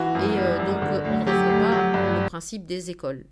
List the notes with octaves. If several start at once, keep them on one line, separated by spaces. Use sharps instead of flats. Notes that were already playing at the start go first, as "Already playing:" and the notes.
Already playing: E3 F#4
F#2
G3
F#2
D3
D2
F#3 G4
D2
F#3
G2